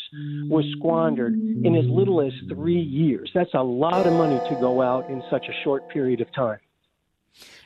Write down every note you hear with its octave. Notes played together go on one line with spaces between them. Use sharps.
D3
A#3
A3
B2
C3
F#2
D#3 F3 B3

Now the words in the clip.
was squandered in as little as three years. That's a lot of money to go out in such a short period of time.